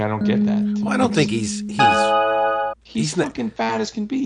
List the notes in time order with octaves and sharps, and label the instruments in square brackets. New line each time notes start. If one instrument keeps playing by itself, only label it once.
[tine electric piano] G#3
[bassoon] A2 [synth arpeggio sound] G#5 D#6 F#6